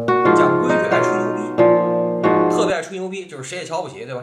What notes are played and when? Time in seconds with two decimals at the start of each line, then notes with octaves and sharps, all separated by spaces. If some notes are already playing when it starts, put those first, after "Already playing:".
Already playing: A#2
0.08 F#4
0.25 G#2 F3 F4
0.69 D#4
0.91 B2 F#3 F4
1.58 A#2 F3
2.23 G#2 F3 F#4